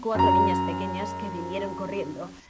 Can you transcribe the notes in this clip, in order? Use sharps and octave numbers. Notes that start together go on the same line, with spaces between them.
F#2 A#5